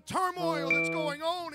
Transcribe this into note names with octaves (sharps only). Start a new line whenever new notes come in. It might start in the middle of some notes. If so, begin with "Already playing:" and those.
E3
D7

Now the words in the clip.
turmoil that's going on